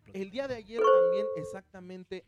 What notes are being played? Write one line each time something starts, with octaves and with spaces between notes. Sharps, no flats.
A4 B4 C5 C#6